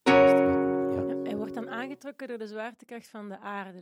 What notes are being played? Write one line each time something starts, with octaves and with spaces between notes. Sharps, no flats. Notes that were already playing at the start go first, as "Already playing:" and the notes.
C#3 F#3 C#4 F#4 A#4